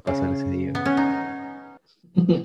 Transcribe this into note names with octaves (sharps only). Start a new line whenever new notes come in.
C#3
B3
C#4
D#4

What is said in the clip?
pasar ese día. güey.